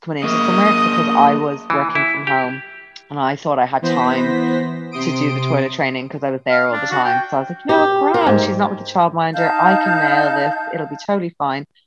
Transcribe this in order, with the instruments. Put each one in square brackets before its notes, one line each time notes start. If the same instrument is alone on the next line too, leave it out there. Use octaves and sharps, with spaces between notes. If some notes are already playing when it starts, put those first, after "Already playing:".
[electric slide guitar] A#3 G#4 A#4 [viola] D#5
[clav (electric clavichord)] E3
E4
G4
[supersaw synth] E3 B3 C5 A#6 B6
C3 C6 D#6 D7
[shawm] F5
D4
F#4
G5
[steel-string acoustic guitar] G4
A#4
G#2
[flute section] D#4 F5 A5 G6